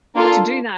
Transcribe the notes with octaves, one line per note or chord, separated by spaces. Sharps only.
A#3 D4 F4 A4